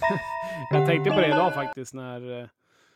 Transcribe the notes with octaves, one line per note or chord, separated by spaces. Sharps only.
E5 A#5 B5 A#6
D3 G4 F#5
D#4 D#5 E7 F#7
C#5 A5 F#6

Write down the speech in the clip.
Jag tänkte på det idag faktiskt när,